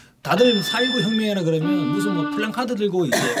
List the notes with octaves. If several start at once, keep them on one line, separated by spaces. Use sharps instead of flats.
A6
D4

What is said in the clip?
다들 4.19 혁명이라 그러면 무슨 뭐 플랜카드 들고 이제